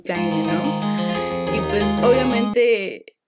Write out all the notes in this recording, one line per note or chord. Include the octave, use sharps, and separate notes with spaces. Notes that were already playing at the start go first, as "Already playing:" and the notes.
G#2 F4
D#3
D#4
G#2 F4
D#3
G#3
F3
F4
F2 G#4
F2
D#2 G#4
D#4
D#2
F4
G#3 F4
D#2
A#4
A#2 G#4
C#5
G#3
D#5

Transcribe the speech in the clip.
Kaine, ¿no? Y pues obviamente